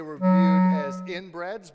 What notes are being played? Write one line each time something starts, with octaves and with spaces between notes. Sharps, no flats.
F#3